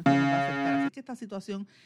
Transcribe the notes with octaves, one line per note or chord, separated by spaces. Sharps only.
C#3